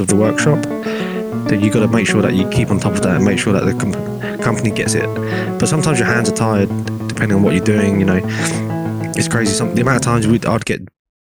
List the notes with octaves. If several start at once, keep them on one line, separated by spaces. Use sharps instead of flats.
F#3
D4
A#2
D4
A3
A3
F#3
A3
A#2
D4
D4
A#2
F#3
F#3
B2
G#3
B1
B1
G#3
B2
B2
B1
B2
B2
B1
G#3
B1
G#3
G#3
B1
A3
A2
A3
A2
F#3
F#3
F#3
F#3
F#3
A3
A3
A2
A2
A2
A2
A2
A2
E3
A3
A2
A3
E3
A3
A2
E3
A2
E3
A2
E3
E3
A2
A3
F3
C3
D2
D2
D2